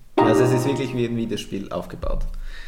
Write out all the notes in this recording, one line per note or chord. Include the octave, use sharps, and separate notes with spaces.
D#4 F4 G4 D#5 A#5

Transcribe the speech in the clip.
Also es Genau. ist wirklich wie ein Videospiel aufgebaut.